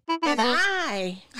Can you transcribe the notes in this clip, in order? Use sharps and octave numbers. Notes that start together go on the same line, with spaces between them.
E4
E4
D4
A3
B3